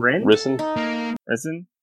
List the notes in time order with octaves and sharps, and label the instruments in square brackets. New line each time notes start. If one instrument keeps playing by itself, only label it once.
[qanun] A4
D#4
[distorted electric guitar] A#3